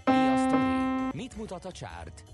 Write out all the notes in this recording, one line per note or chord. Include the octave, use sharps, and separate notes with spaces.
C4
C4